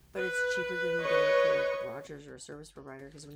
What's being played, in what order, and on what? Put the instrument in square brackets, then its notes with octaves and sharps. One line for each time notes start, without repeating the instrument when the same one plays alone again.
[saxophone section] B4
[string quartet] C#5 D#5 C#6